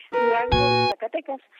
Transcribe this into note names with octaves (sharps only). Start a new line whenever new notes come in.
A#4 B4
A#2 F#4 G#5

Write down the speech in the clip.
Durango y Zacatecas.